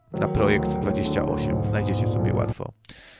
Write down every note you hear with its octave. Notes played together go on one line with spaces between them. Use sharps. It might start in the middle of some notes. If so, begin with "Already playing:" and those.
D#3 F#3
D2
F#3
D2 A2
D3
D2
A2
B1 G#2
B3
A#2
B1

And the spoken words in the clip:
na projekt 28. Znajdziecie sobie łatwo